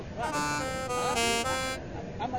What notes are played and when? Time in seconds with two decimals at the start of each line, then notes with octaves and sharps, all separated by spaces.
0.22 D#4
0.31 D3 D4
0.60 C4
0.88 B3
1.15 A#3
1.44 C4